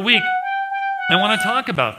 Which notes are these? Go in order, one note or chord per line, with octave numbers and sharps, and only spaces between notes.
F#5
G5
G5
F#5
F#5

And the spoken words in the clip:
week. I want to talk about